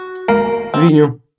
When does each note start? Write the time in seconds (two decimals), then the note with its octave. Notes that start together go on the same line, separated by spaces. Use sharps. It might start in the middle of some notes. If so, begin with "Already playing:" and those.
Already playing: F#4
0.28 A#3 A#4
0.74 C4